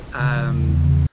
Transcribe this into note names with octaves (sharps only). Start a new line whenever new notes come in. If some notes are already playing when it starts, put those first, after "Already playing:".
C#3
F3
E2
E2
C#3